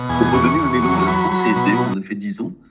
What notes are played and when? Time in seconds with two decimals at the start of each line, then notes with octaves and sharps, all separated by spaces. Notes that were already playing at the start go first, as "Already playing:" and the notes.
Already playing: B2
0.09 E2 G#5
0.34 E2 C#6
0.59 E2
0.83 F#3
0.99 C#6
1.07 F#3 B5
1.31 F#3
1.43 B5
1.56 B2